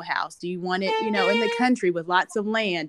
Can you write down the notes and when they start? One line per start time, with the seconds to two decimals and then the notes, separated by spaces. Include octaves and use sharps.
0.86 A4
1.16 A#4